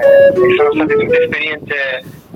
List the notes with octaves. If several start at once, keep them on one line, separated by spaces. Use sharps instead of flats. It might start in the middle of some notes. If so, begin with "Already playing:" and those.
C#5
F#4
A4
D#4
A4
B4